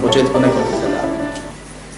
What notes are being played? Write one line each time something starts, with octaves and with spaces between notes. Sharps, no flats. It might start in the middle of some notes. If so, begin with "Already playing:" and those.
Already playing: G2 G3 A#3
A4 C#5
A#4 D5
G4 A#4
F4 A4
E4 G4
D4 F4
C#4 E4
D4